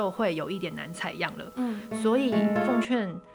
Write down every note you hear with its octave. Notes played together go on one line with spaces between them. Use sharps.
A3
G#3 A3
F4 A4 C#5